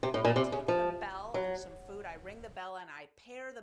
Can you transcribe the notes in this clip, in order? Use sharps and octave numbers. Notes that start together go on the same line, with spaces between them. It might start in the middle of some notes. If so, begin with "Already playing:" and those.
C3
A2
A#2
C3
C#3
F3
F#3